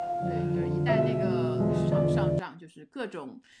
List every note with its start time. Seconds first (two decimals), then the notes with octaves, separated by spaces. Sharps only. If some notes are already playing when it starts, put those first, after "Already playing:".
Already playing: F5
0.20 F2 D3 F3
0.54 F2 D3 F3
0.88 B2 G#3 E5
1.23 B2 G#3
1.58 E2 D3 F3 G#3
1.92 E2 D3 F3 G#3 D5